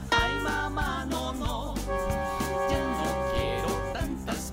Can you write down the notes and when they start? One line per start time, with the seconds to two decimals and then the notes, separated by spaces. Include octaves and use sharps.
0.12 A#4
1.88 F#3 G4 C#5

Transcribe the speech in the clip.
Ay mamá, no, no. Ya no quiero tantas